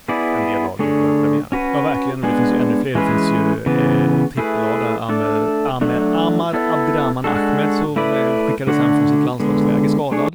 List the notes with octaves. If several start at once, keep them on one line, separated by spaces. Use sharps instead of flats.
B3 E4 G#4 D5
D3 A3 D4 G#4 C#5
C#4 F#4 B4
G#3 B3 D4 G#4
E3 G#3 C#4 G#4 B4
C#3 E3 B3
A3 E4 G#4 B4
A3 D4 A4 D5
F#3 A3 D4
B3 E4 A4
G#3 D4 F#4 A4
A3 E4 B4 D5
D3 A3 D4 F#4 C#5
D3 G#3 B3
A3 D4 G#4 C#5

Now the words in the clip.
en del lag inför premiären. Ja verkligen och det finns ju ännu fler. Det finns ju eh, trippel-A där Amer, Amer, Amar Abdirahman Ahmed som eh, skickades hem från sitt landslagsläger skadad.